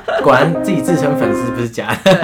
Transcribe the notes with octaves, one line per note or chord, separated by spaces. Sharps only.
C4
D#4
C4
F4